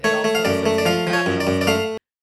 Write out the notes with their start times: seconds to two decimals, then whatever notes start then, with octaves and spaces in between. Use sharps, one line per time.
0.04 A3 C#5
0.24 A3
0.35 F5
0.45 F#2 D5
0.66 A3
0.78 D5
0.86 F3 F5
1.07 F3
1.13 C#5
1.26 F#2
1.40 D5
1.47 F#2
1.61 D5
1.67 A3 F5